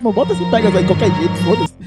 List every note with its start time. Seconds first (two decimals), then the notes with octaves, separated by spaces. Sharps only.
0.08 F#2 F3 A#4
0.50 F2 D#3 F#3
0.92 G#2 F#3
1.33 F3 A#4